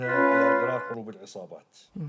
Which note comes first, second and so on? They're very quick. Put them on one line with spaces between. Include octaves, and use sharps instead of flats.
B4 F4 C#4